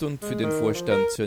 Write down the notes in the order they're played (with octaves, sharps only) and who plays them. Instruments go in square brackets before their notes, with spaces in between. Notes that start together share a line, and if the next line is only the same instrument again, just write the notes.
[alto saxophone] G#3
D#3
F3
A#4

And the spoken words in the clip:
und für den Vorstand zur